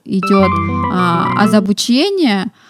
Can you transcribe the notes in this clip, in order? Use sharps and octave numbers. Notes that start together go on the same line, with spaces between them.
G3 E6
D6
F#2 C6
E3 D6
B3
B3 B5
B2 D6
F#3 D6
B5
B2 C6
A3 E6